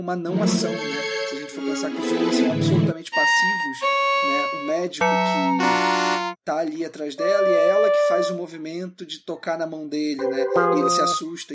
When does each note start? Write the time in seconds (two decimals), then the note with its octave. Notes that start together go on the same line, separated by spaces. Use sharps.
0.25 D#3 F3 F#3 A3 A#3 E4
0.57 A4 C#5 G6 G#6 C7 C#7
1.49 C#4 G#4 C#6 F6
1.87 B3 C4 E4 G#4 A4 B4
2.47 A2 D3 E3 G#3 E4
3.12 A#5
3.82 C#5
5.01 F#3 E5 A#5 C#7
5.60 D4 F4 F#4
7.19 D5
10.19 G4 B4 C5
10.56 F3 G#4
10.80 D#6